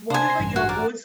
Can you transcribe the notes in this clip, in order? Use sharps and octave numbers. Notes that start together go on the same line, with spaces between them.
C3 D4 C5 G#5
C6 A#6 C7
A1 G2
F#4
A#4 D5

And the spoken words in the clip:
whatever your goals